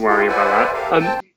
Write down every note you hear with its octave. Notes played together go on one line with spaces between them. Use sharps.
E4 F4 G4 A4
B4 C5 D5 E5 F#5 G#5
G4 A4 A#4 E5 F5
C4 G5 A5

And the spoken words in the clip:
worry about that. Um,